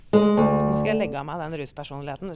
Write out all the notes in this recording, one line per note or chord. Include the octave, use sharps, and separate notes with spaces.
G#3
D2